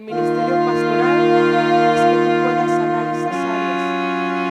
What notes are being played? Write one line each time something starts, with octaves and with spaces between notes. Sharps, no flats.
D#3 A#3 F4
F#3 C#4 F4